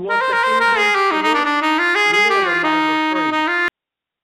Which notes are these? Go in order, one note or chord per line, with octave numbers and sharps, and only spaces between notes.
A#4
C5
A#4
C5
A#4
G#4
G4
D#4
D#4
D4
D4
D#4
F4
G#4
G#4
G4
F4
D#4
D#4
D#4
F4